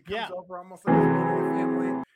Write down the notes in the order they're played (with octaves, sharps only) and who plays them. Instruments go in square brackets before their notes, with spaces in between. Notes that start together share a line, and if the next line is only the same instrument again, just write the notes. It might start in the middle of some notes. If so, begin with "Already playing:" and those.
[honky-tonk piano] C3 E3 F#3 A3 G#4 B4